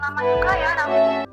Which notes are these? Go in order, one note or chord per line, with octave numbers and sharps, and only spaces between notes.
B3 E4 A4 B4
C#5
A3 C#4 F#4 A4 E5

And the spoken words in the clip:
lama juga ya Raffi